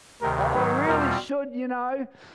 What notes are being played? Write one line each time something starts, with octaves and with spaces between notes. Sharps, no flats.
D2 C3 D#3 A#4
G#2 D#3 F#3 B4
E2 B2 G3 C4 F4 A#4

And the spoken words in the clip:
I really should, you know,